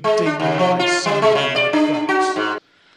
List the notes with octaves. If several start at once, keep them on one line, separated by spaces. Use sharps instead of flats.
G#3
D4
D#2
F3
F4
G3
G#3
C#3
D5
D4
F#4
G#2